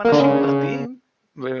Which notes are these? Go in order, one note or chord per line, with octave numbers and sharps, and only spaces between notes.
A#3
D3
C#3